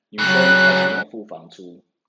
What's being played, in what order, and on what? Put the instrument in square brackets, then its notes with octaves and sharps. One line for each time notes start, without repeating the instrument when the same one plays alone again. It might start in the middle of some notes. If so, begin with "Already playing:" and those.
[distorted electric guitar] C#3 G3 [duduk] F#3 [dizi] F#6